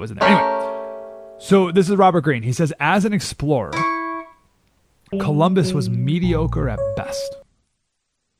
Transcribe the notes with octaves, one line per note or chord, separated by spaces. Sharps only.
A3 C#4 G4 A#4
E4 C#6
G3
F#3
A#1
C#5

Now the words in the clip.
was in there. Anyway, so this is Robert Greene. He says, as an explorer, Columbus was mediocre at best.